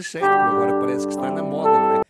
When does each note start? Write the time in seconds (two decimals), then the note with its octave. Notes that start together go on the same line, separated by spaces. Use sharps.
0.21 G2 D3 G3 D4 G4
1.17 E3 G3 C4
1.65 A4